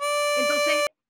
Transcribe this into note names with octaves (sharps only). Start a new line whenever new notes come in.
D5